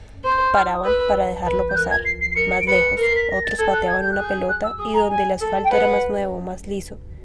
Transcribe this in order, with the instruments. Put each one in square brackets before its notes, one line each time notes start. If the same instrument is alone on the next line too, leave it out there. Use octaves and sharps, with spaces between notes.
[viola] C5
[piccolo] F6
D#6
[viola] B4 [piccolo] E6
[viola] B4
[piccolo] G6
[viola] A#4 [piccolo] F#6
[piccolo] G#6
C7
C7
C7
[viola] A#4 [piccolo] C#7
[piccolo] C#7
D7
[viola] B4 [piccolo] C#7
[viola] A#4
[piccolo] C7
B6
A#6
A6
[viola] A4 [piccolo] G#6
[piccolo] F#6
G#6
G6
F#6
[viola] G#4 [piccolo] G6
[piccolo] F#6
E6
[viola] G#4 [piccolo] D#6
[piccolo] A#5
G#5
[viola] A4
[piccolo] G5
[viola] B4 [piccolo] F#5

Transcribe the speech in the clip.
Paraban para dejarlo pasar. Más lejos, otros pateaban una pelota y donde el asfalto era más nuevo, más liso,